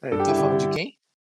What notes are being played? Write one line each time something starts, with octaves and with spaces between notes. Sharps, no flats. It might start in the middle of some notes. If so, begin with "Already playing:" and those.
G2 A4
G4
E4
D3 G4